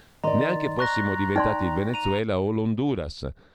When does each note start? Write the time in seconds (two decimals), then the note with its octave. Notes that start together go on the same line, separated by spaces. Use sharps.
0.24 D#3 D5 D#5 A#5 C6
0.41 A6
0.79 A#5 C#6 F#6 A#6
1.36 D#4 D5 G5 C6
1.94 A#5 D#7 F7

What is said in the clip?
Neanche fossimo diventati il Venezuela o l'Honduras.